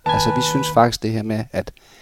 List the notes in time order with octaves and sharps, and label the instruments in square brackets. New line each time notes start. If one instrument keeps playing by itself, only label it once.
[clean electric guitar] D#2 G#5 [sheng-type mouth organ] B4 [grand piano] A5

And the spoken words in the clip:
Altså vi synes faktisk det her med, at